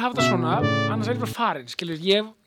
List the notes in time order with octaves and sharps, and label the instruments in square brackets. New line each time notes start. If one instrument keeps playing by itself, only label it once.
[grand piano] C#3
[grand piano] B2 [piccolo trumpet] E5
[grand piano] D3
[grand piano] A2 C#3 [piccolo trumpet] D5